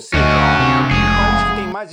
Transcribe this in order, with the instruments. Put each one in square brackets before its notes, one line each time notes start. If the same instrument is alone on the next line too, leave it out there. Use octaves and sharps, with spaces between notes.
[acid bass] D2 [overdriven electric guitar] C#4 F#4 [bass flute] D#5
[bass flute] F5
[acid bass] C3 [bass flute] D4
[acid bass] F1 [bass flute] G#3 [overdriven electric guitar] G#4